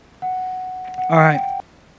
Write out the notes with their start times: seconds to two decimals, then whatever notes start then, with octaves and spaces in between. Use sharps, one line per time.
0.22 F#5
0.98 F#5
1.35 G5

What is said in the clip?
All right.